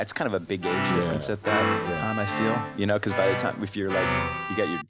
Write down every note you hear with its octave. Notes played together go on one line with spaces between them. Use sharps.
C3 E3 G3 D4 G4
G2 E3 A3 C4 F#4
G4
D3 A3 C4
B2 G3 B3
E2 C3 F#3 B3 G4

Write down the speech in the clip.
it's kind of a big age difference Yeah. at that Yeah. time, I feel, you know, because by the time, if you're like, you get your